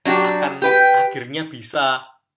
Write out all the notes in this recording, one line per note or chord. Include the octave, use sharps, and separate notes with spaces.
F#3 D4 F#4 G4
G4 B4 G5